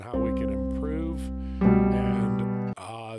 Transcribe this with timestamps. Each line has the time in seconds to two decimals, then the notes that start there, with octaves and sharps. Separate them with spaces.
0.13 C2 C4
1.61 B2 G3